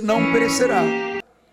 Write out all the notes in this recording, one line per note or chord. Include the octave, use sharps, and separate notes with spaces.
E3 C#4
A#3 G4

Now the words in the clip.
não perecerá.